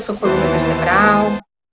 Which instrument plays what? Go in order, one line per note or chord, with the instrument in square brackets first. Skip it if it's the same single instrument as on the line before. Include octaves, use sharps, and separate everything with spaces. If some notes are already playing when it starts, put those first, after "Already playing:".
[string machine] D#2 A5 [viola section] E3 [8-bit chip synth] B3 C5 C7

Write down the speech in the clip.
sua coluna vertebral,